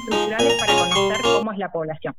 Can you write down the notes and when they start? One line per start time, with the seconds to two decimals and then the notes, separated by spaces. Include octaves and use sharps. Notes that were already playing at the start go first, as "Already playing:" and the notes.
Already playing: C6
0.12 F3 G#3 D#4
0.39 A#2 G#5
0.50 A#5
0.59 G#5
0.68 G#3 C#4 F4 A#5
0.78 G#5
0.91 C#6
0.95 G3 C6
1.15 C6
1.23 A#3 C#4 F4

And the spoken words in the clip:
estructurales para conocer cómo es la población.